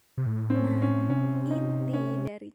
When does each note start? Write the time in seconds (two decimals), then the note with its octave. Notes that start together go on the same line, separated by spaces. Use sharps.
0.17 C3
0.26 A2
0.50 C4
0.54 C#4
0.82 C#4
1.09 C3 C#4
1.51 D#4
1.93 C#4